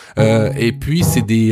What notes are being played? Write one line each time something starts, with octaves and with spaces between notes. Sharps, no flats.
C#3
D2 G2 D#3 E3